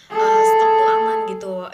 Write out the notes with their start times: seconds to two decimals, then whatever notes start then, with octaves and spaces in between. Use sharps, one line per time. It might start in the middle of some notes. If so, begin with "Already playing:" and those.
0.10 G#4 A4